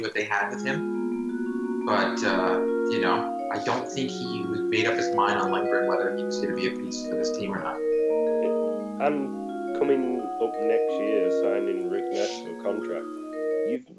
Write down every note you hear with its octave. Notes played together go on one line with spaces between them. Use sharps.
G#4
G#3
F4
B3
A#3
A#3
F#4
C#4
A#3
A#3
F4
C#4
A#4
A#3
F4
C#4
F5
D#4
C#5
F#4
G#4
F#3
F4
C#4
F4
F4
F5
B4
F#5
F4
D#5
B4
F#4
G#3
D#4
B3
D#4
D#4
D#5
A#4
D#4
D#4
C#5
A#4
D#5
A#3
G#4
D#4
G#3
G#3
F#4
C#4
F5
F4
C#5
G#4
F#5
D#4
D#5
A#4
D#5
C#4
A#4
F4
F4
F4
F#5
B4
C#5
A#3
G#4
F4
D#4
D#4
D#5
A#4
C#5